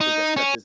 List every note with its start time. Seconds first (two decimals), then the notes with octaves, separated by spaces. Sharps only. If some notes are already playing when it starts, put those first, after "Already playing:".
0.01 D#4
0.37 C#4